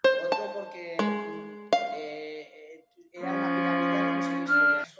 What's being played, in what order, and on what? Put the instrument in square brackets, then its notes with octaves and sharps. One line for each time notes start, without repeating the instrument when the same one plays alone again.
[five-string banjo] C5
A5
G#3
F5
[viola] F3 C#4
[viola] D4 [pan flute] F6